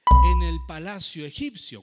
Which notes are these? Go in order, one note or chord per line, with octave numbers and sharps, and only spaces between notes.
B1 B5